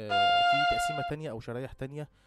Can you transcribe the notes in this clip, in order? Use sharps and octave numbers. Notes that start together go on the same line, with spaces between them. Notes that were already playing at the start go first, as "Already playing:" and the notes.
F5